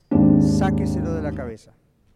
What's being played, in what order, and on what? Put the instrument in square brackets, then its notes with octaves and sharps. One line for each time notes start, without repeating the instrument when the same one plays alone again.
[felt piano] D#2 G#2 C4 D4